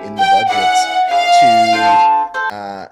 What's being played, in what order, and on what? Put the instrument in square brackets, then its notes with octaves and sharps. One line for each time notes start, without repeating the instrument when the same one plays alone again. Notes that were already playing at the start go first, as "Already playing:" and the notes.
Already playing: [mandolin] C#4 E4 G4
[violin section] G5
[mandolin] E4 G#4 B4 D5 [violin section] F#5
[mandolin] E4 G#4 B4 D5 [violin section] F5
[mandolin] D4 F4 A4 C5
A4 C5